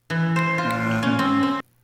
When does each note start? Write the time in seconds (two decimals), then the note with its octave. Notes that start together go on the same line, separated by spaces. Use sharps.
0.10 E3
0.36 C5
0.58 F4
1.03 C#4
1.19 C4
1.43 C4